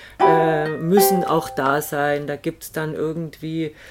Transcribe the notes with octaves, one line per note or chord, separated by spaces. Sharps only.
E4 F#4 G4 B5
D#5
G4 C5